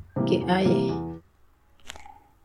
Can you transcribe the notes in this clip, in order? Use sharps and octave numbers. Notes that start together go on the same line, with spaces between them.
C3 E3 G3 A#3
E2
C3 E3 G3 A#3
E2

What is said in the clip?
કે આયે.